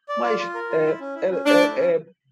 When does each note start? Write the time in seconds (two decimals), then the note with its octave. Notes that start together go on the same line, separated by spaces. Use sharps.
0.09 D5
0.24 F4
0.39 F4
0.55 A#4
0.70 F4
0.85 E4
1.00 C#4
1.15 E4
1.31 C#4
1.46 A3 D4
1.61 E4
1.77 C#4